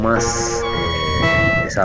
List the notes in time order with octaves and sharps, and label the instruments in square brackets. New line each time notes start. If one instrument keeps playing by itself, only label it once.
[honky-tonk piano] A#2 A#3
[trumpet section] B5 C#6
[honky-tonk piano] E2 [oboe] E5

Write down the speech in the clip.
más eh, esa